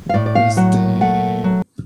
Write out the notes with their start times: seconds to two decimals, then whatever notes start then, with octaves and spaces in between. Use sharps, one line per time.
0.09 F5
0.14 A2 D5
0.26 D5
0.35 F5
0.57 F#3 F#5
1.01 A3 F#5
1.44 F#3